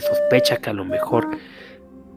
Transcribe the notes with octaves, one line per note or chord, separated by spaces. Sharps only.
D5
D#5
D#4